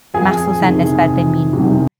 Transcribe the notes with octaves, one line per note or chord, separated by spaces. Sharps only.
F2 G#4 G#5
C3 D#3
F2
C3 D#3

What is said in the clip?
مخصوصا نسبت به مینهو